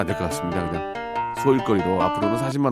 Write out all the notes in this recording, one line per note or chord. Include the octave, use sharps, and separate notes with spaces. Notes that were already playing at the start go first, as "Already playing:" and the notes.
Already playing: D3
A3
D3
G3
G3
A#3
A#2
A#2
G3
A#3
D4
E4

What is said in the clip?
안될것 같습니다. 그냥 소일거리로 앞으로는 40만